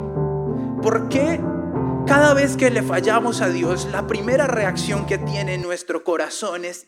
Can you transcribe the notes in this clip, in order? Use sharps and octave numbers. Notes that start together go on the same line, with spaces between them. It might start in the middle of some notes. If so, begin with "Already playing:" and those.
Already playing: D2 D3 G3
D2 D3 G3
A#2 A3 C4
A#2 A3 C4
F2 E3 A3 D4
F2 E3 A3 D4
D2 C3 F3 A3
D2 C3 F3 A3
C3 G3 C4
C3 G3 C4
C3 G3 C4 E4
C3 G3 C4 E4
D2 D3 G3
D2 D3 G3
E2 D3 F3
E2 D3 F3
D2 D3 A3
D2 D3 A3